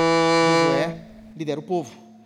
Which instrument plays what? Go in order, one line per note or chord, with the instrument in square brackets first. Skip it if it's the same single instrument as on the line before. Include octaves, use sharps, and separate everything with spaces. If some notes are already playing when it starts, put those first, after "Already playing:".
Already playing: [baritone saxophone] E3